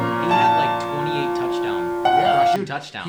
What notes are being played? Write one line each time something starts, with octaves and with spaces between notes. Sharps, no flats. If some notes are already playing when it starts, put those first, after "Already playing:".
Already playing: A#2 F3 A#3 C#4 A#5
A5
F#5
F5